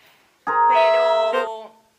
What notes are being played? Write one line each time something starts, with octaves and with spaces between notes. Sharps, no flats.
G#4 A#4 C5
E5
B3 A#4 C5